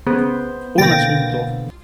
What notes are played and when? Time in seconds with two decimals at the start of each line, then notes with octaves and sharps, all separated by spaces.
0.07 C#3 B3 C5
0.78 B2 D3 E3 A#3 G5 A6 A#6